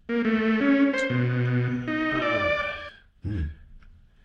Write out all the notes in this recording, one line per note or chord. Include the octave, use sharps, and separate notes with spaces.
A#3
A3
C#4
C5
B2
D#4
D5